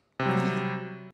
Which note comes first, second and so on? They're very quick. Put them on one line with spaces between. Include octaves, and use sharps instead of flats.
C3 C4 G3 F#3